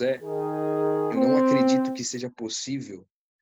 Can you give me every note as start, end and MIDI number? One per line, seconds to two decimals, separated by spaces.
0.22 1.09 51
0.22 1.09 68
1.13 1.94 60